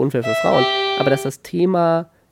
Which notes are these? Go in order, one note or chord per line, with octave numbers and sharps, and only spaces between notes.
E5
G4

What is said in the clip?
unfair für Frauen, aber dass das Thema,